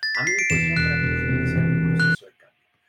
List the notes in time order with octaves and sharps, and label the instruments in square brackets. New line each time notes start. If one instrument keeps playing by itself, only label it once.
[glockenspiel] A6
B6
C7
D7
[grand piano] E2 [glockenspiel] E7
[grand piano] E1 [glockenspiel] F#6
[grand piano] E1
C3
E2
E1
[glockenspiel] F#6